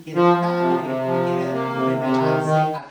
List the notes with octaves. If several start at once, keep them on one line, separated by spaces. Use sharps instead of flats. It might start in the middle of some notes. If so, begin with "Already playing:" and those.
F3
F3
C3
C3
F3
C3
A#3
C3
C3
D#3
D#3